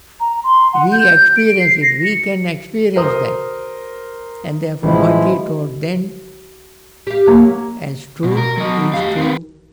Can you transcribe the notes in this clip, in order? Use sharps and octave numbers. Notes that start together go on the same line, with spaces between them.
A#5
C6
F#5
G6
D7
C7
A#6
C#7
A#4 C5 D#6
A1 F3 G#3 E4
G4 F5
F#3 A#3
B2
A#4
F#3 D#5
G4 F5
C4 B4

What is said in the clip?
we experience it, we can experience that. And therefore, what he taught then as truth is true